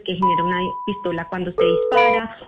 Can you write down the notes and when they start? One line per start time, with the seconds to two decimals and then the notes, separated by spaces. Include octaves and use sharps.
0.22 B5
1.58 A4 B4
1.93 A4 B4 F5 B5 D7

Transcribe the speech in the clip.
que genera una pistola cuando se dispara,